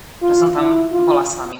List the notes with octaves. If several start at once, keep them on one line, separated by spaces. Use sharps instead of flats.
F4
E4
F4